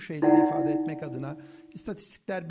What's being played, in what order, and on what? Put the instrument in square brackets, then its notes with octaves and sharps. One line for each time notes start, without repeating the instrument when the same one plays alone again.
[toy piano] D#4 E4 D5 F#5